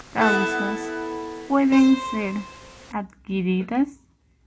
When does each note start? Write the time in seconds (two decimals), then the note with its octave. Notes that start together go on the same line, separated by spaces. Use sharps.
0.18 B3 E4 A4
1.72 C5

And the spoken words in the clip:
causas pueden ser adquiridas